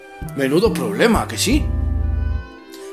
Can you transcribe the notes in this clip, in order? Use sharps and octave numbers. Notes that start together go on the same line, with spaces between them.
D#3
F3 D#4
G2
A1 D#2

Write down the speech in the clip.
Menudo problema, que sí.